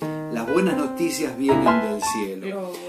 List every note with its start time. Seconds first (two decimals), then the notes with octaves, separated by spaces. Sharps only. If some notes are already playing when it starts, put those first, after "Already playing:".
0.02 D#3
0.48 B4
0.72 C4
1.49 C#2 D3 E4 A#5
1.66 B4 E5 G#5 A5 C6 F6
2.02 A5 C#6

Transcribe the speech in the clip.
Las buenas noticias vienen del cielo.